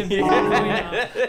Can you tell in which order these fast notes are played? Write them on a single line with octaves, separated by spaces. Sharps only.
D3 F#3 D#3 F#4 G#3